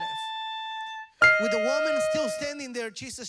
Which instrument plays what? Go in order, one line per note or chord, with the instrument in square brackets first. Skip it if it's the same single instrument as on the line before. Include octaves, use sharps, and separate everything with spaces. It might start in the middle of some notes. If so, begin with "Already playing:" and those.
[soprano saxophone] A5
[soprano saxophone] D#5 [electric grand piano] F6 C7